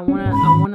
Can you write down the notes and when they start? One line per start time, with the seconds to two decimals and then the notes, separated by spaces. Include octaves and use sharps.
0.08 C#4
0.26 G#2
0.34 B5
0.42 D#3